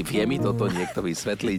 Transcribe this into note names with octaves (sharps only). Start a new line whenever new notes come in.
F3 D#4
A#2 D#4